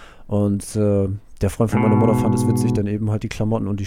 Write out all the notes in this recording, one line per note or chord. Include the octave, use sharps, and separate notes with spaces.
G#2 B2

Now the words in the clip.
und äh, der Freund von meiner Mutter fand es witzig, dann eben halt die Klamotten und die